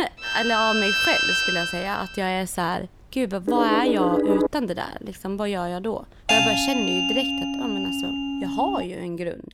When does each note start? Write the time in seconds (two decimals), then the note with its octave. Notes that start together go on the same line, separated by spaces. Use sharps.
0.20 E6 G6
3.48 D4 D#4 G#4 B4
6.29 C#4 F5 G#5 A5 F7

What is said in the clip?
eller av mig själv skulle jag säga, att jag är så här, gud vad är jag utan det där? Liksom, vad gör jag då? Och jag Mm. bara känner ju direkt att, ja men alltså, jag har ju en grund.